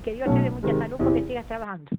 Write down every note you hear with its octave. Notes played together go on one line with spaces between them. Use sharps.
B1 B2 F#3 A3 C#4
C3 D#3 G#3
E2 C3 E3